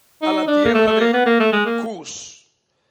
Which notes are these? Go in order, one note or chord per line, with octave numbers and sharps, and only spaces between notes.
D#4
D4
A#3
A3
A3
A#3
B3
A#3
A3
G#3
A#3